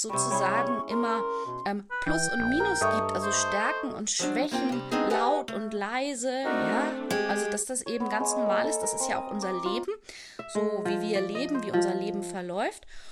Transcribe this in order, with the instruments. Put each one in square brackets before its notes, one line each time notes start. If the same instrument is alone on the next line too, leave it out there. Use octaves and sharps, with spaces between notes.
[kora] C3 G3 [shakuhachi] C#6
[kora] G3 E4 G#4 [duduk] C#5
[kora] C#4
[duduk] A#4 [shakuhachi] C6
[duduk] B2
[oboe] B4
[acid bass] E3 [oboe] G5
[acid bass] A#1
[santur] A#4
[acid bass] G2 [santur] A3 C#5 D#5
[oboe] C5
[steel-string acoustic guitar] F3 F#3 D4
A#3 C4 F4 G5
C3 G3
G#3 B3 C4 D4 D#4 G#4
G4 G#4 B4 D#5 F#5 G#5
A3
[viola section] A3 D4 [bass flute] C4 [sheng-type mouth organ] D#4 F#4 A#4
[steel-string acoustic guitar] G#3 [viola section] G4 [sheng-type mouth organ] G5
[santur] C#5
B3
G#3
A#3
A4
A#4
C4
D#6
D6
F4
[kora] E5
G#3
F3
D5
D#5
C5
F3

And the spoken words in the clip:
sozusagen immer ähm, Plus und Minus gibt, also Stärken und Schwächen, laut und leise, ja, also, dass das eben ganz normal ist, das ist ja auch unser Leben, so wie wir leben, wie unser Leben verläuft.